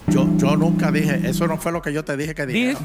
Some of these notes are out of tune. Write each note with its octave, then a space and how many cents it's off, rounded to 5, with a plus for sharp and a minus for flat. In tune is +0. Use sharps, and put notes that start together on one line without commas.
E3 +20 G3 -30 D4 +30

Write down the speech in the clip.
Yo, yo nunca dije, eso no fue lo que yo te dije que Dije- dijera,